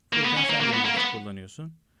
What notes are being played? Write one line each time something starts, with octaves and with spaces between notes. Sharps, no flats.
A#3
B3
C#4
A#3
A#3
B3
A#3
B3